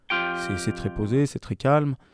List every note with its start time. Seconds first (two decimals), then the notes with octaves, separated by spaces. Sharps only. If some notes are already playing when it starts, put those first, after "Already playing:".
0.10 F2 F4 G4 G5